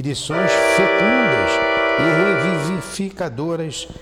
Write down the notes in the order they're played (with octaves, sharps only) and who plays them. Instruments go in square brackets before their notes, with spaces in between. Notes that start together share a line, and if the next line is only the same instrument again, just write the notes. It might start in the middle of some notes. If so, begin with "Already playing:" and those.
[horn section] E4 G4 A#4 B4 C#5 D5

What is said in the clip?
lições fecundas e revivificadoras